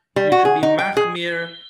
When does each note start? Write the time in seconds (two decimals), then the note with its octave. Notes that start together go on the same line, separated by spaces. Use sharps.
0.16 G3
0.32 F#4
0.45 G#4
0.63 D#4
0.79 G5
0.97 G#4